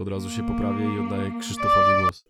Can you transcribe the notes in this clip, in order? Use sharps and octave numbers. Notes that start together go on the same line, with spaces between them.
A#3
D5